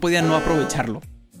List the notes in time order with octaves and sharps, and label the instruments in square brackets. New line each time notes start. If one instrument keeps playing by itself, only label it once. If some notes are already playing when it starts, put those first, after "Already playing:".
[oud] D#3 B3 G#4 [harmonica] A3 [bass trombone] C#4 [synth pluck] F#5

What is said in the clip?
podía no aprovecharlo.